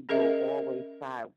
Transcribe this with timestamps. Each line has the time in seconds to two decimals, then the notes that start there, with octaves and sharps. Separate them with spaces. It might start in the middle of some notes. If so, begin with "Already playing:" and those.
0.09 C#4 G#4 A#4 D#5 E5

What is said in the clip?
will always side